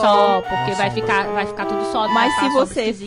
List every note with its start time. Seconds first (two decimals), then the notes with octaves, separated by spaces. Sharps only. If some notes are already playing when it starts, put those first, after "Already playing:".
0.13 A#4
0.46 F#5 A#5
0.94 A4
1.25 G#3
1.61 E4 G4
2.05 A5 B5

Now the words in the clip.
só, porque Uma vai sombra. ficar, vai ficar tudo sólido. Mas vai se você esquisita.